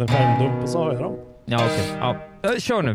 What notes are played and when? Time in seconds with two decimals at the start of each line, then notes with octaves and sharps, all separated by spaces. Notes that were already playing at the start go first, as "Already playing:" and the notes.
0.08 B2 D#3 C#4
1.58 D#3 G3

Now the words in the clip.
en skärmdump och så har jag dem. Ja, okej. Ja. Eh, Kör nu.